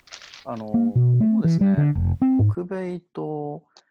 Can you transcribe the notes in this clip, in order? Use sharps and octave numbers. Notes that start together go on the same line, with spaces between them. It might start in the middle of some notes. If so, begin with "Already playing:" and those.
A#3
B2
A3
E3
G3
D3
F1
C4
G#2